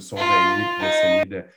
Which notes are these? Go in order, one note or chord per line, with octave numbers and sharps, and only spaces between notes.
F4
D#4